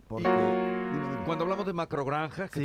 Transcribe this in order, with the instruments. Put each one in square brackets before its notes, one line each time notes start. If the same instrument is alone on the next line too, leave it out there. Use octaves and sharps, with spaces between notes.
[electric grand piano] F#3 A#3 F4 F#4 C#5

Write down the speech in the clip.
porque... dime, dime. Cuando hablamos de macrogranjas, que Sí.